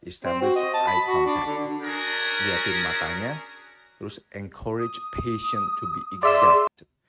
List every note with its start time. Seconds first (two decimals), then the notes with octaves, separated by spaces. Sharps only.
0.25 C4
0.41 F#4
0.56 D#5
0.74 A5
0.88 B5
1.06 F#4
1.26 D4
1.46 D3
1.82 C#4 D4 F#4 G#4 A#4
4.79 D#6
6.23 G#4 D5 E5 C6 E6